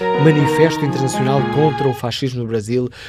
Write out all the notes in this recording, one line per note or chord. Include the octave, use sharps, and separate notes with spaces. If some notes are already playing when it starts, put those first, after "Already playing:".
Already playing: F#3 A#4 A#5
B3
D#3
D#3
F3 G#4 G#5
G#3
A#2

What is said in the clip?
Manifesto Internacional contra o Fascismo no Brasil,